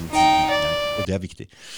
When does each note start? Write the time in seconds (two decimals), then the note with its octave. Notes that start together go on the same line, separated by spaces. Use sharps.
0.12 D#4 G5
0.50 D5